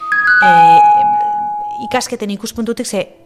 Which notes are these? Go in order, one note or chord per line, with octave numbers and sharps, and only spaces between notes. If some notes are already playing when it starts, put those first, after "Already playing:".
Already playing: D#6
G#6
F#6
G#5
G#5